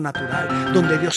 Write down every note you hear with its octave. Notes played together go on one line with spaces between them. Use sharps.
F3 G6
F3 F6
C3 E6
C3 G6
F3 F6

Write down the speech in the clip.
natural. Donde Dios